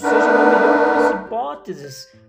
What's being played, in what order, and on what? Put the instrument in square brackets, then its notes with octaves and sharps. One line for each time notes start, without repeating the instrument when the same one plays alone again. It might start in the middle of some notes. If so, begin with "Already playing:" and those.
[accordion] A3 B3 D4 D#4 A#4 B4